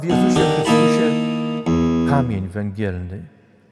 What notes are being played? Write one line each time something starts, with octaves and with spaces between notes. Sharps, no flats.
B1 B2
D3 D#3 G4 A#4
D#3 A#3 D#4 E4 A5 B5
E2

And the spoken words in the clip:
w Jezusie Chrystusie kamień węgielny.